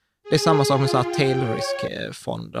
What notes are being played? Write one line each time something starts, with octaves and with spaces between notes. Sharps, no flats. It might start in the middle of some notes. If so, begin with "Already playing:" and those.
G#4
F4
G5
C#5